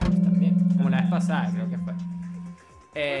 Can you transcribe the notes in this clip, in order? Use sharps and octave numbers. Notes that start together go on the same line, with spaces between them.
F3 G3